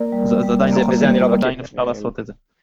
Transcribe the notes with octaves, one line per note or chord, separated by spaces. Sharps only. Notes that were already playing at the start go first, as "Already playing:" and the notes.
Already playing: A#3 A#4 D5
G3
G3
A#3
G3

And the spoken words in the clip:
זה, זה עדיין זה- לא אני לא. עדיין אפשר לעשות את זה.